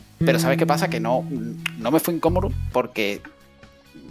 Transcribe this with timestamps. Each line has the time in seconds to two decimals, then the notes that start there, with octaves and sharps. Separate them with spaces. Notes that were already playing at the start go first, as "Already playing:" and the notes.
0.21 E3
2.29 F1